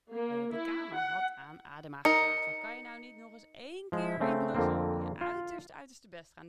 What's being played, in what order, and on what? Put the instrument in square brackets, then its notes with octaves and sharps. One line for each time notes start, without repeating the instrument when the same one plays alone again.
[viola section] A#3
E4
F#5
[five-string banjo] D#4 A#4 [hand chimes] C#7
[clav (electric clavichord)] F3 G#3
C#3 A3 C4
F2 D3 A#3 C4
F4